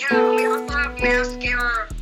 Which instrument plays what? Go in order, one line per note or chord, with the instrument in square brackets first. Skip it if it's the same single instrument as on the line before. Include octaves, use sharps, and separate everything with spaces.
[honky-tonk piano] B3 [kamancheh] A4
[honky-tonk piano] B3 [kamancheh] B4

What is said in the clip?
have, and we also have mascara,